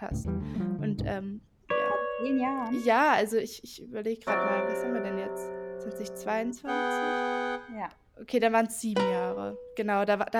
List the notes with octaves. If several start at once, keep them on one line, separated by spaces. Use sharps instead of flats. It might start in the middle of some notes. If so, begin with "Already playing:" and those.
C#2 A2
E2 E3 G3
D2
F3 G3 A3
D3
C2 G#2
B4 C#5 D5
C3 F#3 D5
B3 G#4 F#5 G5
B4 A#5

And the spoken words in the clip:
hast. Und ähm, ja. Vor zehn Jahren? Ja, also ich, ich überlege gerade mal, was haben wir denn jetzt? 2022? Ja. Okay, dann waren es sieben Jahre. Genau, da, da